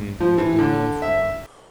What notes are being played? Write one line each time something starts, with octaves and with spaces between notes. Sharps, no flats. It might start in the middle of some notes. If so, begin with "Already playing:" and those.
F3
E3
D3
E5